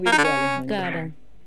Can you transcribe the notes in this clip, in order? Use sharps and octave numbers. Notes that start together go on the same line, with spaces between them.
A#3
D#4
D3
C#4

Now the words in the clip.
virtuales mañana. claro.